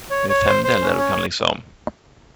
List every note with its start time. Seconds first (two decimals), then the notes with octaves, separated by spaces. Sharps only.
0.11 C#5
0.29 C#5
0.47 C5
0.64 C5
0.81 C#4
0.99 C#5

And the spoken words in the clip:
Det er femdel der du kan liksom